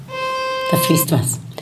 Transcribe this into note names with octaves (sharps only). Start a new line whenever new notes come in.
C5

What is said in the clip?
Da fließt was.